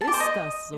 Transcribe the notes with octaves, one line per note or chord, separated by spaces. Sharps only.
A5
G4
C5
D#5